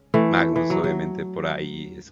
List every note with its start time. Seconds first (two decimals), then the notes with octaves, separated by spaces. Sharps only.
0.14 E3 A3
0.56 E3
0.70 F#3
0.84 F#3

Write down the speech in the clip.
Magnus, obviamente, por ahí. Es